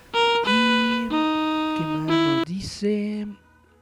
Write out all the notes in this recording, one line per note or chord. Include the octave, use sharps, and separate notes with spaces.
A#4
B4
D#4
E4